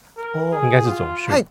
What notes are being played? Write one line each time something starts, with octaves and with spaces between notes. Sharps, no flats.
A#4
G#4
F4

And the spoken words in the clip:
哦，应该是总数。